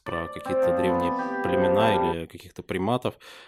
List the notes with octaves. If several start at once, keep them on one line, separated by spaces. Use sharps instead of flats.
D5
C4
F3
B3
G4
F3
A5
G3